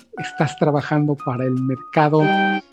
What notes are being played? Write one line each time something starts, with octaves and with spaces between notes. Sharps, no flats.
F#5
D#6
G3 D#4 G5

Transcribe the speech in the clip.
estás trabajando para el mercado